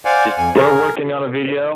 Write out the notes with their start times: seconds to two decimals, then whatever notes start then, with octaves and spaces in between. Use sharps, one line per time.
0.05 C5 D5 F5 F#5 G#5
0.38 F2 G#5
0.57 G#4 A#4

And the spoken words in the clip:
just We're working on a video.